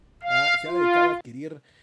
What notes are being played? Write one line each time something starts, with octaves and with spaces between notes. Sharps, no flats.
F5
F4